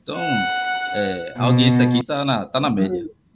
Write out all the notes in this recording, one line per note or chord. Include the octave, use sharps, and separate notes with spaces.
F#5
B2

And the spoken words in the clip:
Então, é, a audiência aqui tá na, tá na média.